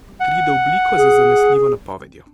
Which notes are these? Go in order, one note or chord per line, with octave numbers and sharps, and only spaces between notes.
F#5
G#4